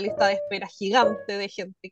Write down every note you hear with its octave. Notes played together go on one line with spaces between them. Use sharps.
D#5
D5
C#5